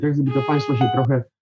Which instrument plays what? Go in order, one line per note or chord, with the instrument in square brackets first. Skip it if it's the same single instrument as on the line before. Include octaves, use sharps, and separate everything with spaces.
[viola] G#4
[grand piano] F#5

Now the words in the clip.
Tak jakby to państwo się trochę